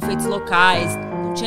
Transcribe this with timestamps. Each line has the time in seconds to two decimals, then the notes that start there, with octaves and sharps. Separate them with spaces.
0.02 D#2
0.25 A#4
0.56 C6 G#6
0.73 G#1 D7
1.11 F3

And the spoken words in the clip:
feitos locais, não tinha